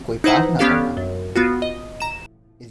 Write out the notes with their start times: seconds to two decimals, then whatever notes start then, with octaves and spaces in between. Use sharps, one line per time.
0.24 D#4 E4 B4 C5 F#5 A#5
0.59 B3 C#4 D4 G4 A4 F5
0.97 F#2
1.36 B3 F4 F#4
1.62 D#5
2.00 A#5 E7